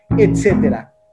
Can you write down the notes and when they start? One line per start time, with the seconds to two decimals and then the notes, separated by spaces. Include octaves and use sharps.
0.10 A#1 E3 C#4
0.49 F#1 C#3 G#3 B3